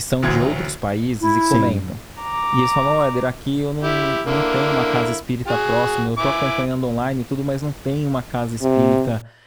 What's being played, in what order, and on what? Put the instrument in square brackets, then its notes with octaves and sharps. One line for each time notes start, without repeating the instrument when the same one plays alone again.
[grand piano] A1 D2 F#3 G#6
[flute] E4
[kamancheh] A#5 D6
[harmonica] E4 G4
D3 A#3 E4
F#4 G#4
E4 G#5 D6
[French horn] C3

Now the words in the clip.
são de outros países e Sim. comentam. E eles falam, ó, oh, Éder, aqui eu não, não tenho uma casa espírita próxima, eu tô acompanhando online e tudo, mas não tem uma casa espírita